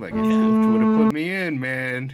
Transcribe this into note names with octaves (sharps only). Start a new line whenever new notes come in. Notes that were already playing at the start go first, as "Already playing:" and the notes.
A3